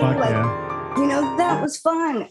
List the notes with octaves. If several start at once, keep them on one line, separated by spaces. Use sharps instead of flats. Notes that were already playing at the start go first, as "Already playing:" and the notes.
Already playing: F2 C3 D#3 A#4
D5
D6
C6
D6
D6
C6
A#5
A#5
D#3 G3 G#5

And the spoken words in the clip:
Fuck like, yeah. you know, that was fun.